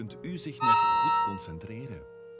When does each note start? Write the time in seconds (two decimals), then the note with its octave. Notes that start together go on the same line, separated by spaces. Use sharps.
0.63 A#5 E6